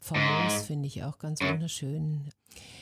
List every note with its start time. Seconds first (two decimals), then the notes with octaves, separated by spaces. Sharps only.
0.15 G#2
1.41 F#2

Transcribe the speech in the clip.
Famos finde ich auch ganz wunderschön.